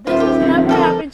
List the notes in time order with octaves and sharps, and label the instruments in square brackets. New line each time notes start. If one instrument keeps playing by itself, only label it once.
[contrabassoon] D#1 [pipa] F4 C5 [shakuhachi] E5
[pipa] G4
[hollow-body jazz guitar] F2 D3 C4
[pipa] G3 A4 A#4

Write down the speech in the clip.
This has never happened